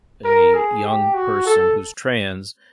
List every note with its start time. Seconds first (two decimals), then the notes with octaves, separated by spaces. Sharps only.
0.24 A#4
0.54 G#4
0.85 G4
1.15 F#4
1.46 A4